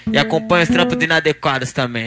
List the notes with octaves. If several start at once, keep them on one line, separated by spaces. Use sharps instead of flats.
A3
B3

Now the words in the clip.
E acompanha os trampos de inadequados também.